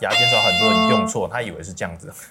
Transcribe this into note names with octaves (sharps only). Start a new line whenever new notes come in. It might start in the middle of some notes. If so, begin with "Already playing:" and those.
F5
A3